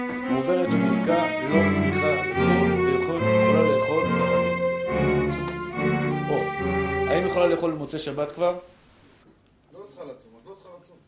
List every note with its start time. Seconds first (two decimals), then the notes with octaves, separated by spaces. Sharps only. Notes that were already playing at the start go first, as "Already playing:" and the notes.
Already playing: B3
0.23 C4
0.65 A#2 F#3 A3 C#4
1.07 D#4
1.49 F#2 D3 G3 E4
1.92 F#4
2.34 F2 C#3 F3 A#3 G4
2.77 F#4
3.18 A2 F#3 A3 C5
3.61 C5
4.03 F2 C3 F3 A#3
4.88 D2 C#3 F3 G#3 F#4
5.31 F4
5.73 D2 D3 F3 A#3 F#4
6.16 G4
6.58 E2 C#3 F#3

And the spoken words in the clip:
מעוברת ומניקה לא צריכה לצום ויכולה לאכול כרגיל. או, האם יכולה לאכול במוצאי שבת כבר? לא צריכה לצום,